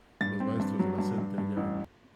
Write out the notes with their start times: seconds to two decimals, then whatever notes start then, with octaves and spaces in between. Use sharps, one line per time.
0.21 G2 A6
0.40 C4
0.60 G2
0.79 F#3
0.99 G2
1.18 G2
1.38 G2
1.57 A1